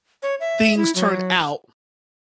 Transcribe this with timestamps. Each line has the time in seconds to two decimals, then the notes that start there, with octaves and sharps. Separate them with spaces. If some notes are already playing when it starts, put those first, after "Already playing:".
0.23 C#5
0.40 E5
0.77 E4
0.95 F#3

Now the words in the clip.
things turn out